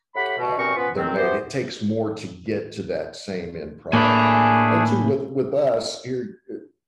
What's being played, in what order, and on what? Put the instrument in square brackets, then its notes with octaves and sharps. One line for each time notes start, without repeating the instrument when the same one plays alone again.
[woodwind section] A2 G4 F#5 B5
B2
G2 C4 C#4 F#4 A#4 C#6
F3 B3 C#4 F4 B4
D#3 F#3 C4
E3 B3 G4 C5
[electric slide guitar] A2 A#3 [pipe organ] A3 D4 G#4 [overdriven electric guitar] G#5 B5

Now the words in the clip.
uh, they're made. It takes more to get to that same end product. And two, with with us here,